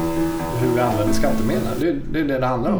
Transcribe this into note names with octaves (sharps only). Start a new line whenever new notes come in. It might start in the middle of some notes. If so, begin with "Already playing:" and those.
Already playing: E2
E3
E2
E2
E4
A3
A3
B2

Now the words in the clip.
hur vi använder skattemedlen? Det, det är det det handlar om.